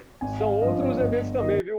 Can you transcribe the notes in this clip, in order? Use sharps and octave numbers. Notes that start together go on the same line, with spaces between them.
G#1 G#5
F5
G2 F3 D#5
D#5
C#5
G1 D#5
D#3 D#5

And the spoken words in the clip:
são outros eventos também, viu?